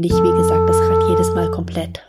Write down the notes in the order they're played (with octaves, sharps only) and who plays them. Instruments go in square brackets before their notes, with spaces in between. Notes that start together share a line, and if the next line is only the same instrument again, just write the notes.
[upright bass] F2 [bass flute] A4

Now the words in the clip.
nicht, wie gesagt, das Rad jedes Mal komplett